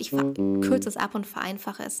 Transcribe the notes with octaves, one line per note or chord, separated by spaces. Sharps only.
C#3
G2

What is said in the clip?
Ich kürze es ab und vereinfache es.